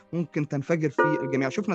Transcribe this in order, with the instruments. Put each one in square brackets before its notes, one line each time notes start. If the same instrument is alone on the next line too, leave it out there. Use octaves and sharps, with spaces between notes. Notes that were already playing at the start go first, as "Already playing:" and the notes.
[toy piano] F4 A4 C5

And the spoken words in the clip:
ممكن تنفجر في الجميع. شفنا